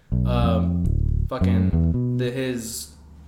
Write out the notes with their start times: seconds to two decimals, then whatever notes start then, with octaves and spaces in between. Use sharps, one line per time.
0.12 B1
0.43 F2
0.85 D1
1.41 F#2
1.73 E2
1.94 B2